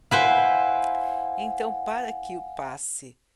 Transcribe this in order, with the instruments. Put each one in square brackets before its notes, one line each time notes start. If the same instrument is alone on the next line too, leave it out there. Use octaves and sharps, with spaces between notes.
[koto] E4 B4 C5 [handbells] F5 F#5 G#5